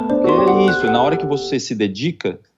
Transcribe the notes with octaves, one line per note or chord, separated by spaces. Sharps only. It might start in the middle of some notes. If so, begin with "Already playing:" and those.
Already playing: A3 B3 A5
D4 C5
F#4 C6
G4
F#5
A4
G4 F#6
A4
F#5
G4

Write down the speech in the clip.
porque é isso. Na hora que você se dedica,